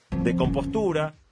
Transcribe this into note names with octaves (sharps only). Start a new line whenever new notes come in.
F3 C4
D#3 C#4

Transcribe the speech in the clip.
de compostura.